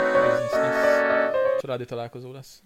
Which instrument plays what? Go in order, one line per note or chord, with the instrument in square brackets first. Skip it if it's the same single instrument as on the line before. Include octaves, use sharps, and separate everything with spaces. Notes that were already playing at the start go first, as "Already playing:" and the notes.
Already playing: [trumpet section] A3 C4 D#4 F#4 B4 [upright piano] C#5
[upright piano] C#5
D5
[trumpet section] A#3 C#4 F#4 A4 [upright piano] D#5
[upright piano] D#5
D5
D#5
D5
C5
C#5